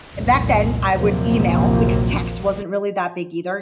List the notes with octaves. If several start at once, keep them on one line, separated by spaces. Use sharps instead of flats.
F1 C2 A#2
A#1 D#2 C3 F3 F#3 A#3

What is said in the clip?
back then I would email because text wasn't really that big either.